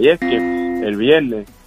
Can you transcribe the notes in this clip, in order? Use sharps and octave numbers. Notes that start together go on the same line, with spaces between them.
C4 F4 F5 A#6 C7